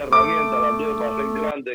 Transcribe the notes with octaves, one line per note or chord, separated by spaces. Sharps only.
A3 D6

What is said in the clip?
herramientas, las dos, para ser grande